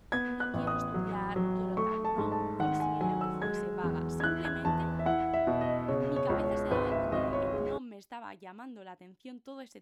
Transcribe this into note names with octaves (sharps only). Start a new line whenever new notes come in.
B3 G#6
F#6
A1
D#6
F#3
F#3
A3 C#6
A5
G#2
A5
D#3 F#5
G#5
F#3 G#5
E6
G#3 G#6
E2
G#6
E4 F#6
G#6
E2 A5
E5
E4 F#5
E5
B2
D#5
C#3 C#5
C#5
C#2
C#5
G#1 B4
E5
G#1 D#5
C#5
G#3